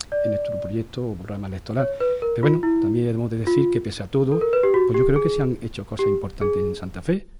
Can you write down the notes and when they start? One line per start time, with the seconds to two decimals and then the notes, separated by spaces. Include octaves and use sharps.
0.12 D5
1.80 C#5
2.00 B4
2.22 A#4
2.43 F4
2.63 E4
3.47 F4
4.32 A4
4.41 A#4
4.53 B4
4.63 G4
4.74 F#4
4.94 G4
5.16 G#4
5.99 G4
6.41 G#4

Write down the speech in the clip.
en nuestro proyecto o programa electoral. Pero bueno, también debemos de decir que pese a todo, pues yo creo que se han hecho cosas importantes en Santa Fe.